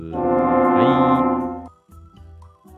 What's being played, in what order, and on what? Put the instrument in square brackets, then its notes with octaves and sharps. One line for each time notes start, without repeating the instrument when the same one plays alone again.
[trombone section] B2 F3 C4 D4 F4